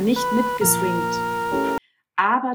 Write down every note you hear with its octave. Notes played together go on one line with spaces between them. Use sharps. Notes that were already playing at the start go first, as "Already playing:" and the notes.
Already playing: D#3 F#3 A3
B4
A#2 F3 A#3 A#4
A3 C#4 E4 G4